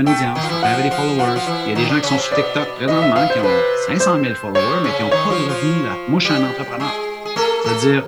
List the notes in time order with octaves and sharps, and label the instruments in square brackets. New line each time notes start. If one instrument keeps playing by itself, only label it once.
[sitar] A3 A4 [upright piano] G5
[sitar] D#3 D#4
F4
E3 E4
[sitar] F3 F4 [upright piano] F#5
[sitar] F3 F4
[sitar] F4 [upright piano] F#5
[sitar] E4
F3 F4
E3 E4
D#3 D#4
D3 D4
C#3 C#4
C3 C4
[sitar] B2 B3 [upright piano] D5
[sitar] B2 B3 [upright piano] D#5
[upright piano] E5
[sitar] B2 B3 [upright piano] F5
[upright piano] C5
[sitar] B3
[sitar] C3 C4 [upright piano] B4
[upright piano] C5
[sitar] C3 C4 [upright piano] C#5
[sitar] C#3 C#4
[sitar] D#3 D#4 [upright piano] C#5
[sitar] F3 F4
F3 F4
G3 G4
G#3 G#4
G#4
[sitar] A3 A4 [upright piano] A#4
[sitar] A3 A4